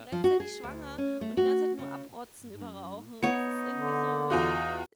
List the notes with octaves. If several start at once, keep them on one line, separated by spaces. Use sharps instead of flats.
F3
F#4
G#4
D2
C#4
A3
F#4
C#3
B3 D#4 C#5 C#7
D3
E2 D#4 F4 F#4